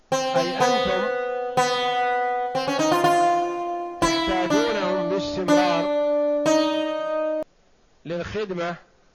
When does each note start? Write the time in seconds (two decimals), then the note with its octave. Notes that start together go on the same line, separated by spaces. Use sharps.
0.12 C4
0.36 C4
0.60 B3
1.57 B3
2.55 C4
2.68 C#4
2.79 D#4
2.92 F4
3.04 F4
4.02 E4
4.50 D4
5.48 D4
6.46 D#4